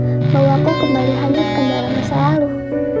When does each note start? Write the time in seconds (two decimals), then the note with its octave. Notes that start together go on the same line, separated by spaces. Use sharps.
0.21 D2
0.68 C5
0.98 B2
1.35 D#5 G#5
1.88 G2 A3
2.12 D2